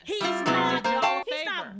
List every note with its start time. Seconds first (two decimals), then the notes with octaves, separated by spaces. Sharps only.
0.21 G3 E4 F4
0.46 C3 F#3 G#3 B3 C4
0.84 A#3 C5
1.02 F#4 F5 G5 A5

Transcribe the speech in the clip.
He's We not. did y'all a He's not favor.